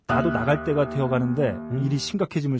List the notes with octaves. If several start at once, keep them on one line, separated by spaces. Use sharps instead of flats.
D#2 E5 D#6 F6 F#6